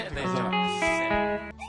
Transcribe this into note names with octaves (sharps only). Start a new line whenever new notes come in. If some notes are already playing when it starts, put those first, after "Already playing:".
F#3
G#4
E4
G#3